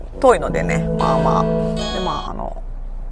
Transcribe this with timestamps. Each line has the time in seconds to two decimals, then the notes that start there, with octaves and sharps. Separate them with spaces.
0.14 F#2 B4
0.49 E3 A3
0.99 E2 D#3 G3
1.77 F#4 D#5 G#5